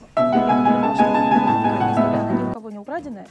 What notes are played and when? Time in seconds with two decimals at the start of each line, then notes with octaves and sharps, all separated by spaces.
0.17 B2 E5
0.32 G#3 B3 F#5
0.49 B2 G#5
0.65 G#3 B3 G#5
0.83 C#3 A5
0.98 G#3 B3 G#5
1.14 C#3 A5
1.31 G#3 B3 G#5
1.47 A2 A5
1.64 G#3 B3 G#5
1.80 A2 F#5
1.97 G#3 B3 E5
2.13 A2 D#5
2.29 F#3 B3